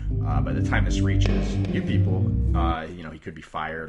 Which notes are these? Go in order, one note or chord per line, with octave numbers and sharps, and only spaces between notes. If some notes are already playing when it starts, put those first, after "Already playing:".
Already playing: G#1
C3
C#2
G2
G1
G2
G1
G3
G2
F3
G2
A#2
C2
E3